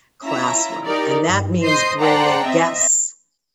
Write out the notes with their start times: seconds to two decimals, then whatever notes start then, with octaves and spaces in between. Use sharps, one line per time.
0.22 C#4 E4 F4 E5 A#5
0.86 D#4 G4 A#4 D5
1.27 G2
1.63 C5 D#5 C6 D#6 G6 C7
2.00 C5 D5 F#5 G5 A5 A#5
2.45 C4 D#5 E5